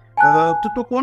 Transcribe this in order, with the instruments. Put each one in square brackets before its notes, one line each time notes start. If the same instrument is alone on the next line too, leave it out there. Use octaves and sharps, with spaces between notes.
[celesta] G#5 A5 F#6